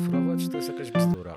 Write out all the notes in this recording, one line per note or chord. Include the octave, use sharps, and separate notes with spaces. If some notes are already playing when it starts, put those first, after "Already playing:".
Already playing: F3
C4
F4
F3 D5